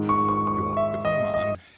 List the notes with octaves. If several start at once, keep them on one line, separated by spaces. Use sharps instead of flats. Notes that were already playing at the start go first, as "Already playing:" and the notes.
Already playing: G#2 D#3 G#3
C#6
C#6
C#6
E5
D#5
D#5